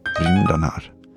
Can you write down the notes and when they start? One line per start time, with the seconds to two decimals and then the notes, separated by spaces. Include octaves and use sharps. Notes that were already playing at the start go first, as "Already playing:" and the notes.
0.06 G6
0.16 D#5
0.26 F#5
0.36 G#5
0.46 D#6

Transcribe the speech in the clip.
rymden här.